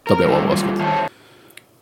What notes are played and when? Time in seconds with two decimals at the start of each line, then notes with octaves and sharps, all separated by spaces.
0.07 A#4
0.24 G3 A3 E4
0.51 D#3 G3 A#3 F4
0.81 C5 C#5 E5 A5